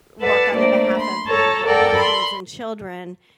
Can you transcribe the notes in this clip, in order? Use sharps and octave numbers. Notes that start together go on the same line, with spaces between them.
A4 B4 D5 F#5 A5
A3 A#3 D4 C5 D5
B5 C6
A4 C#5 A5 A#5
A4 A#4 D5 F#5 G5
B5 C6